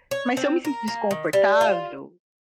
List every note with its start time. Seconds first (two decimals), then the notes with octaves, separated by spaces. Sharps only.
0.11 C#5
0.37 C4
0.65 A#4
0.88 A#3
1.11 D#3
1.33 G3
1.61 F4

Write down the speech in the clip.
Mas se eu me sinto desconfortável,